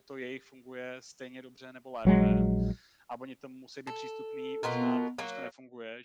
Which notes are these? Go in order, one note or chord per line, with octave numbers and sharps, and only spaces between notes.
A#1 F#3 G#3
A4
B2 B3 F4 A#4
F#3 A#3